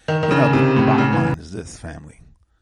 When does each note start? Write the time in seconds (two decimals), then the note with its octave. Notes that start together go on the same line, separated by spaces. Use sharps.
0.08 D#3
0.23 D#3
0.31 C#3
0.53 C3
0.76 A2
0.98 C#3
1.13 E3